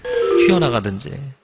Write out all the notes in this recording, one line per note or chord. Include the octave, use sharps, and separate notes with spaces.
B4
A#4
G4
F4